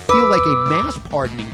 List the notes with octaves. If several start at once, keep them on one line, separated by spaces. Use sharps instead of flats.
B4 D6 E6